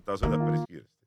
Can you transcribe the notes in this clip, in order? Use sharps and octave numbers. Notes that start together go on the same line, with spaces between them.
D#3 A#3
F4